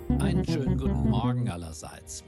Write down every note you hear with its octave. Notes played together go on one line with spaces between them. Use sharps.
C#2 B3
G3
B2
F#3
B2 E3
C#2 F#3
C#2 G3
B2 A3
A3
B2 B3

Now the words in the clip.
Einen schönen guten Morgen allerseits.